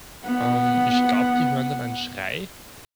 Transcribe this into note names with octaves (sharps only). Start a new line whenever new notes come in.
B3 F#5